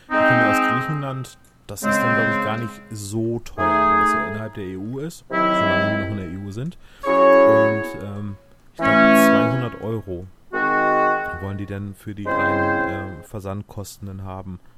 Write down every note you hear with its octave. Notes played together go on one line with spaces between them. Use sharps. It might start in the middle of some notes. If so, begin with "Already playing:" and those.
G#3 C4 D#4
C#3 G#3 C4
A3 D#4 G#4
C3 D#3 F#3 C4 E4
F#3 C#4 E4 G#4 C#5
E3 A3 C#4
D#3 G#3 C4 F#4
C#3 G#3 C4 E4 C5